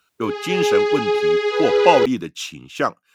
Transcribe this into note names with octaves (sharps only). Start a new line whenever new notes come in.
G#4
B4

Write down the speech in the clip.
有精神问题或暴力的倾向，